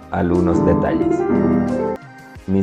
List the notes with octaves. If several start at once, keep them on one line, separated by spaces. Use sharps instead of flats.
E4
E2 D3 G3
E4
F4
F4
G4
E2 B2 G3
C5
A4